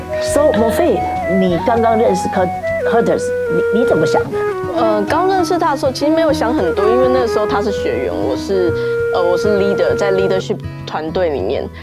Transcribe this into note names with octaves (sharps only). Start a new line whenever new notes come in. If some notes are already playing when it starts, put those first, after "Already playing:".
D#5
F#5
E5
E5
A#5
G#5
F#5
G#5
F#5
E5
B4
A#4
B4
A#4
G#4
F#4
E4
D#4
D#4
B4
A#4
G#4
F#4
G#4
B4
D#4
A#4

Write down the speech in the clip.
So 莫非你刚刚认识 Cur- Curtis，你你怎么想的？呃，刚认识他的时候，其实没有想很多，因为那时候他是学员，我是 呃我是 leader，在 leadership 团队里面，